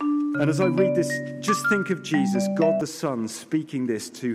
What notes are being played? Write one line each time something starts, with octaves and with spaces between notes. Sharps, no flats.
D4
C#3
B3
D5
A#6
D6
F6
G3
D5
E5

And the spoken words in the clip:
And as I read this, just think of Jesus, God the Son, speaking this to